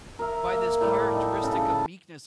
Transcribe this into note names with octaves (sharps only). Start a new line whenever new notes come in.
A#4 E5
A#3
A2 G3
D#4
C#3 A4
A5